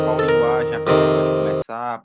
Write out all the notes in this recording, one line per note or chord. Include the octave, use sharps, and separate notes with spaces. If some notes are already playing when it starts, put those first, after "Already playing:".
Already playing: F2 D#3
A4
A#4
F2 C3 D#3